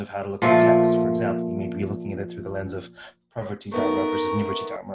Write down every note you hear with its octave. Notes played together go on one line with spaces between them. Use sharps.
A#2 F3 A3
A3 B3 D#4 A#4 C#6